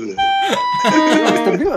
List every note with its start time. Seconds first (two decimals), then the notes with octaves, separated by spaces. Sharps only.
0.18 G5
0.56 B5
0.90 D#4
1.22 A#3